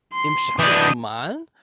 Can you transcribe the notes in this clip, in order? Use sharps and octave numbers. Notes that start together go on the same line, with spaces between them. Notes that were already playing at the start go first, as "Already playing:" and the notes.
C6
E3 D4 D#6 G6